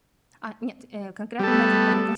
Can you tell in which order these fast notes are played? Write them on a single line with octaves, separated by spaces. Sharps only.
G3 A4 B3 A3